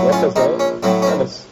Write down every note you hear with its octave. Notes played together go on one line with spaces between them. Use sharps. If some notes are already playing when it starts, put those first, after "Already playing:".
Already playing: A2 F#3
C#4 F4
A#1 C4 D#4
C#4
A2 F#3 C4
C#4
C4